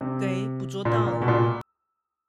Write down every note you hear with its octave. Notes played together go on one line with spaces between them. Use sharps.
C3
A#2
A#2
B2
A#2